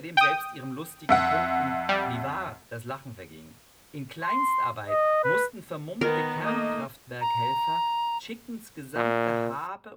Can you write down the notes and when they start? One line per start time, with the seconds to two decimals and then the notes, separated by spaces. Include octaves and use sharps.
0.17 G5 D#6
1.09 F2 E5 F#5
1.89 G3
4.24 C6
4.89 D#5
5.24 B4
6.01 D#3 B3 A#4
6.45 A3 A#3 D#4 D#5
7.21 A#5
8.96 A#2